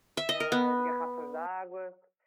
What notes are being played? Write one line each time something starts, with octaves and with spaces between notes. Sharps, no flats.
E5
D#5
A#4
B3